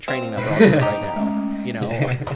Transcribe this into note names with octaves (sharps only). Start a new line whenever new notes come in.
C4 F5
B4 C5
D#4 G4
G#3 A3 C#4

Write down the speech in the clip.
training number? I'll do right now you know?